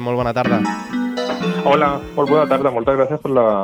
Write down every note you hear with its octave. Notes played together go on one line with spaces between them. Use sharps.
F#3 G3 A3 B3 D#4 F#4
G#5 A#5 B5 E6 A6 A#6
G3 B3
B4 D#5 F5 G5 E6 A6
F3 F#3 D#4 A4
F#3 C4 C#5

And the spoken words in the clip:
Molt bona tarda. Hola, molt bona tarda, moltes gràcies per la